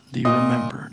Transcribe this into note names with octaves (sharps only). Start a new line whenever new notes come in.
A#2 D#5 D#6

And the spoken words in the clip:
Do you remember?